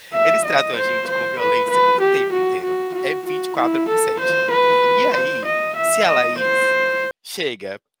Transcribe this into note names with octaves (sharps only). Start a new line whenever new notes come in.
E5
D#5
C5
C5
B4
B4
G4
F#4
F#4
F#4
F#4
E4
A4
C5
B4
C5
D#5
E5
D#5
C5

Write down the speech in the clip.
Eles tratam a gente com violência o tempo inteiro é 24 por 7. E aí, se a Laís chega